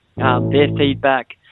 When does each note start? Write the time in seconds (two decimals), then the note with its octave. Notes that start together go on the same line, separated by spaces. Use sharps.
0.17 A1 A2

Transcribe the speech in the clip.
um, their feedback